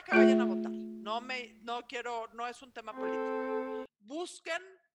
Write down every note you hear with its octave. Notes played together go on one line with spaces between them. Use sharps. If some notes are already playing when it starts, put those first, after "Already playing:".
A3 F4 G#4 E5
C4 A4